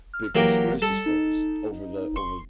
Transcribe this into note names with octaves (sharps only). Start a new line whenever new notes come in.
F6
E3 F#3 A#3 G4
G3 A4
D#4
C6 C#6